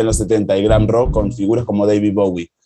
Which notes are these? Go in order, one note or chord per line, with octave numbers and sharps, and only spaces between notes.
F#2
A2
B2
D3
B2